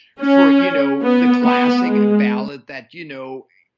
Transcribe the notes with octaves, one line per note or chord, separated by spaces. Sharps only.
C#4
B3
B3
G#3